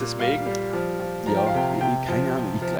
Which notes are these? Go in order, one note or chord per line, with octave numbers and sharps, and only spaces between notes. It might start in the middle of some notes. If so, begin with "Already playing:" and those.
Already playing: A#2 G3 D5
G3 F5
G3
F3
F3
F3 A#5
G5
F5
C3 G5
C3 G5
F3
F3
F3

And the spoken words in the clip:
es mögen. Ja, ich, keine Ahnung, ich,